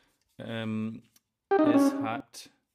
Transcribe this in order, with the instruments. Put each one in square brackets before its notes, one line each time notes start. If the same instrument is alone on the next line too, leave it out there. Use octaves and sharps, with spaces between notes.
[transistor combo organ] G4
D#4
D4
C#4